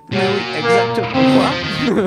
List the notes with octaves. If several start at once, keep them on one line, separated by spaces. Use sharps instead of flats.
A#2 F#3
A#3
C#3 C4
D#3
F3
F3
D#3